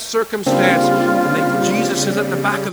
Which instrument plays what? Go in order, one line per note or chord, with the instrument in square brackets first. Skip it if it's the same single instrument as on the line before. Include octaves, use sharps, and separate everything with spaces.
[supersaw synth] C#3 G3 [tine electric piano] A#3 C4 D4 [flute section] F4